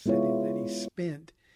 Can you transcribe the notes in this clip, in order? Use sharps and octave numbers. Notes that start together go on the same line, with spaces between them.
G#3 B3 E4 F4 C#5